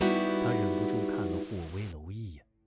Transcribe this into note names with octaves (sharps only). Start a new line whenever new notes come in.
G3 B3 D#4 E4 F#4 G4